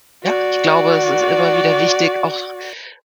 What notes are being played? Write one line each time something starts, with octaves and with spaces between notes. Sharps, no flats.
F#4 D5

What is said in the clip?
ja, ich glaube, es ist immer wieder wichtig, auch